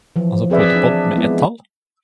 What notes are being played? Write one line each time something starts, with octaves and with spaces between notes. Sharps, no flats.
E3 F3
F3 C4 G#4 B4 D5 E5
D4
G#3 B3 E4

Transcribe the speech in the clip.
altså Potepod med ett tall,